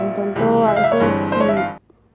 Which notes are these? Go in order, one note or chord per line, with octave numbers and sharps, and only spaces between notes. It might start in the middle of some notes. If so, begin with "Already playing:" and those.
Already playing: A#1 A#2 G3 E5
C#2 C3 E3 G#3
E5
F5
E5
C#5
G1 G2 E3 G#3 C4
C5
C#5
E5
F5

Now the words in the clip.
Intento a veces... Mm,